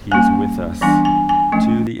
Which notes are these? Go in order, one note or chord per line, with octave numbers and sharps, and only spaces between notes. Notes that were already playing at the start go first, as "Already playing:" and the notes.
G3 A#3 C#4 G#5
E3 G3 B3 D4 G#5
G#5
G#5
F3 A3 C#4